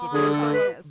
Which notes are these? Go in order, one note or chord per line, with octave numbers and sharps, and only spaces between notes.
D3 G#4
A4
B4